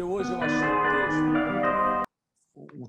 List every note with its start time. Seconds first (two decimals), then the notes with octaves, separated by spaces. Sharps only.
0.20 B3
0.41 D#3 B4 D5
0.62 B3 G#4 C5
0.84 B3 B4 D5
1.06 D#3
1.28 B3
1.35 D5 F5
1.50 G3
1.63 C5 D#5
1.72 B3